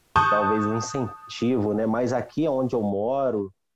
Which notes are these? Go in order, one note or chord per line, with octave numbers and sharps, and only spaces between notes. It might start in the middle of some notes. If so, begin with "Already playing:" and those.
A5 C#6 D#6 F#6 G6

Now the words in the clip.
talvez um incentivo, né? Mas aqui onde eu moro,